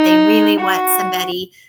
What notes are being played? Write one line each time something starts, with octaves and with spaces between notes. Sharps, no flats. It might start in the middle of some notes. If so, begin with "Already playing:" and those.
Already playing: D#4
F#4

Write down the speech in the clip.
They really want somebody